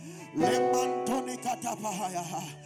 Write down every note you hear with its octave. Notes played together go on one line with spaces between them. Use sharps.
C4 F#4 G#4 B4 D#5 F#5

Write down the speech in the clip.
lemantoni katapahaya,